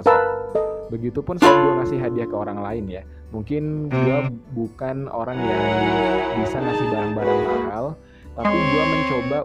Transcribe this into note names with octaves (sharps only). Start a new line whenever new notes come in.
A#4 B4 F5 A5 E6
A4 D#5
D4 F4 A4 C#5 B5
C3
D#3 F#3 E4 F#5 G#5 A#5
D4 D#4 G#4 A5
G#3 A#3 E4 F#4 G#4 B4
G#3 C4 C#5 C6